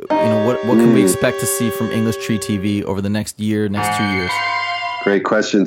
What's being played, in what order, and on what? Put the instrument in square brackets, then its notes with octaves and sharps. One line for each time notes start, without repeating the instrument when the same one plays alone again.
[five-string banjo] D#4 [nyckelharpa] G4 C#5
[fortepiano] G#2 [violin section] G6 C7 C#7
[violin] F5 C6 [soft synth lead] B5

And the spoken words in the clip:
you know what what can mm. we expect to see from English Tree TV over the next year, next 2 years? Great question.